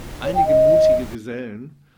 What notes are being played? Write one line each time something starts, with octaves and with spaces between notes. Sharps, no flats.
C#5
G5
D#5